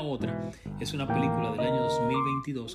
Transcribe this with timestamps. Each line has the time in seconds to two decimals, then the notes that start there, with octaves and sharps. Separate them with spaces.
0.20 G#2 B2 E3
0.66 G1
1.08 D#2 A2 E3 A#3 G5
1.58 C#3 A#4 D#5
2.14 C6 D6